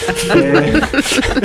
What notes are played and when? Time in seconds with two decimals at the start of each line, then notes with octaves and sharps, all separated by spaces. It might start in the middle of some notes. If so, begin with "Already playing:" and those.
0.02 A#4
0.23 F3
0.37 C#4
0.49 A4
0.67 A3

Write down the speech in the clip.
äh,